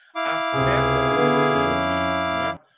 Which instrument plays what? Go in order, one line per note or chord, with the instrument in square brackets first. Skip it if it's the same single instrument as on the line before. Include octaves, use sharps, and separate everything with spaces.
[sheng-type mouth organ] E4 F5 D6
[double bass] C#2 C3 [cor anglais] G#4
[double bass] D3 B3
F2 C#4